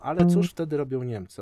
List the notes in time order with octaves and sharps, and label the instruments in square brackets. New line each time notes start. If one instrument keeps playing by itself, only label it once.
[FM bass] F3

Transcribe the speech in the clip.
Ale cóż wtedy robią Niemcy?